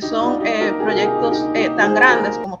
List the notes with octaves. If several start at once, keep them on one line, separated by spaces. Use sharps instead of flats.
D2 D#4 G4
D2 D4 F4
G3 D#4 G4
A#3 G4 A#4
C3 G#4
A#4
A#3 F4 G#4
D#4 G4
D2
D#4 G4
C3
A#3 D#4 G4
F3
G#4 C5
A#3
G4 A#4
A#3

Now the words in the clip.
son eh, proyectos tan grandes como